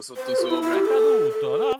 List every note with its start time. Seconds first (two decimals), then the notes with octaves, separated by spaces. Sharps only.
0.16 C5
0.39 F4
0.50 E4
0.62 E4
0.74 G4
0.85 A4
1.31 A4